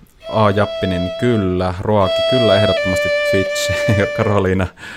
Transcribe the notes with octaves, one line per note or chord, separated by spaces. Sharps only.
E5
E5
E5
D5
D5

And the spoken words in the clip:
A. Jappinen kyllä. Roaki kyllä ehdottomasti Twitch. Ja Karoliina